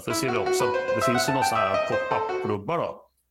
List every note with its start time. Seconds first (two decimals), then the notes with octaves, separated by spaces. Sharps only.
0.10 E4
0.28 F#4
0.46 F#4
0.60 B4
0.74 C5
0.88 C5
1.01 E5
1.15 F#5
1.28 A5
1.42 G5
1.55 E5
1.74 D#5
1.92 C5
2.11 A4
2.29 F#4